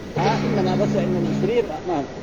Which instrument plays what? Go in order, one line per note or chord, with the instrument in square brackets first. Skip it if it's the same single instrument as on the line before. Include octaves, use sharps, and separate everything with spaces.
[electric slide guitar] D3 G#3 C#4 F#4 A4